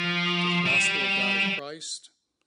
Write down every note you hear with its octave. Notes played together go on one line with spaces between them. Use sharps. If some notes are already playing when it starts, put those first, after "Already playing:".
Already playing: F3
G3